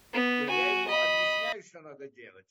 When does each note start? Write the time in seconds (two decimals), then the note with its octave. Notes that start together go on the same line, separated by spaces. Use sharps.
0.13 B3
0.47 F#4 G#5
0.88 D#5 B5